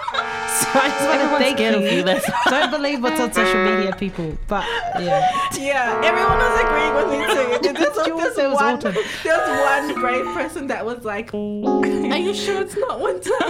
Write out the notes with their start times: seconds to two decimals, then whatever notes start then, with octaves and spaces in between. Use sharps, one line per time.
0.13 A#3 A4 G5
0.90 C#5
3.05 D#4
3.36 F#3
4.65 A#4
4.81 F5
4.93 D5
5.06 G5
5.19 F#5
5.33 C#6
5.86 B2 A3 A#3
9.34 D#5 F#5 G5 D#6 G#6
9.49 A4 B5 A#6
9.96 A#3 F4 D#6 E6 C#7
10.26 A5
11.33 G#3
11.63 G#3 C4 C#4 F#4 G#4